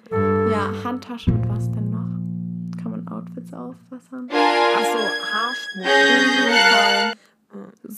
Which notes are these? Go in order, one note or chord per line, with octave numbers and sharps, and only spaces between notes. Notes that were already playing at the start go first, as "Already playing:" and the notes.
G2 A4
A#2 F3
D4 F4 A#4 F5 G#5
G#6
C#4 G#4 G6 A#6
A#4 F5 A5 F#6 C#7